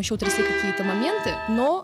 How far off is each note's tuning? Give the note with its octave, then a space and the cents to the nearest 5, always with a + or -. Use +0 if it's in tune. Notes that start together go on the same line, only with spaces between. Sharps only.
E4 +5 G4 +25
E4 -40 A5 +0